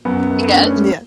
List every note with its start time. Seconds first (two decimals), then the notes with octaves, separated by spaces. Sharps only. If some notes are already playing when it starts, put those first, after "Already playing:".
0.05 F#2 B3
0.31 F#2
0.48 D4
0.56 A3 C#4